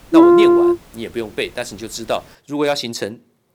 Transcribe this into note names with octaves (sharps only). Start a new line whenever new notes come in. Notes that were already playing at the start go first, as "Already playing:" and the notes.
E4
F4